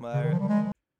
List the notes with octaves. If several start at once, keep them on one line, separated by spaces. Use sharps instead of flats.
C#3
D#3
F3
G3
G#3